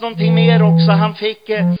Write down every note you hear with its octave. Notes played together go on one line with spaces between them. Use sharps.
E3
F3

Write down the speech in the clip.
någonting mer också, han fick eh,